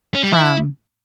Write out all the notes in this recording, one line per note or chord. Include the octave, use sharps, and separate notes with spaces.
C#4
G3
E4